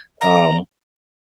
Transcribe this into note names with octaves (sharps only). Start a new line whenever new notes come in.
A#5